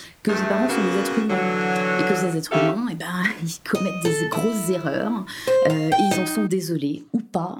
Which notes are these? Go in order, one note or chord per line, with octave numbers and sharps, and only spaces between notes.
G2 G#3 A3
C#3 A#3 B3 F#4
D3 E3 F#3
C#3 G4 A4 E5 F5
D#5
A4
E4
C5
F5
G5
D#4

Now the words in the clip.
que ses parents sont des êtres humains. Et que ces êtres humains, eh ben, ils commettent des grosses erreurs, euh, et ils en sont désolés, ou pas.